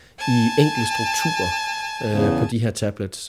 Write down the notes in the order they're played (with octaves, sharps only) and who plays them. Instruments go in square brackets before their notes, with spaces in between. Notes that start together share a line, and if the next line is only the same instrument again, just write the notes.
[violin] G#5 A5
[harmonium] E2 C#3